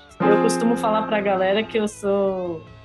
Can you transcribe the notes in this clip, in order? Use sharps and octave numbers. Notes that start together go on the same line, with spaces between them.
F3 C4 G#4 C5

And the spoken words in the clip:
eu costumo falar pra galera que eu sou,